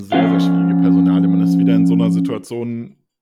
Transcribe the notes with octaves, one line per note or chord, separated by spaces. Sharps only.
F3 C#4 F4 F5